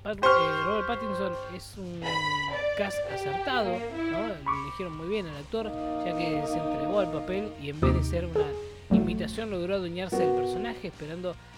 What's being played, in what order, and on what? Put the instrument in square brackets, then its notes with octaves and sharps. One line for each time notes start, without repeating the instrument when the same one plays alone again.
[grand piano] G4 C5 C6 C#6 F6
[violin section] B5
D5
G4
A#3
E4
[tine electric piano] B5 C#6 D6
[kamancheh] A#3 D#4
[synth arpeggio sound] D#2 C3 D#4 D6
G#4
A1 F#3 A3
[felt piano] B3 F#4 A#4